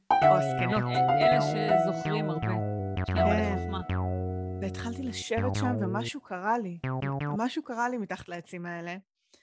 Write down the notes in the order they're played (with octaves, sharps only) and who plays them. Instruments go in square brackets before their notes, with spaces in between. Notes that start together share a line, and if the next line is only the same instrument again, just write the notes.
[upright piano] G5
[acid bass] D3 [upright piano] E5 F#5
[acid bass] C#3
C3
B2
B2
[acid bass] C3 [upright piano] F#5
[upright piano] F5
[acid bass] D3
[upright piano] E5 F#5
[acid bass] D3
D#3
[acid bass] E3 [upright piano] E5 F#5
[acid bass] D#3
A2
G#2
G2
F#2
F#2
[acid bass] F2 [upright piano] E5 F#5
[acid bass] F#2
G2
G#2
A2
A#2
C3
C#3
D3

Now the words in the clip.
או הזקנות. אלה שזוכרים הרבה, יש להם מלא כן. חוכמה. והתחלתי לשבת שם, ומשהו קרה לי, משהו קרה לי מתחת לעצים האלה.